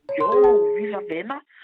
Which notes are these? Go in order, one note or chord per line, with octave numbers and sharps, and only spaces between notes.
C#5
C6
G#4
A5